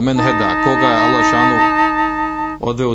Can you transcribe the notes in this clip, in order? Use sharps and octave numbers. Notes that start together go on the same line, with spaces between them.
D#4 A5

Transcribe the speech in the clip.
men heda. Koga je Allah šanu odveo